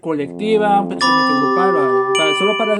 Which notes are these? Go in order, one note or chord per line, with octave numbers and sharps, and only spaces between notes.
F2
C4 B5 D6 A6
G4
D7 F#7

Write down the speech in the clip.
colectiva, un pensamiento grupal, solo para